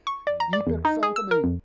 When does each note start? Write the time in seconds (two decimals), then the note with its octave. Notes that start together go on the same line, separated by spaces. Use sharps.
0.07 C#6
0.27 D5
0.40 A#5
0.53 D5
0.67 E2
0.85 D#4
1.03 G#4
1.16 E6
1.31 A#4
1.44 F2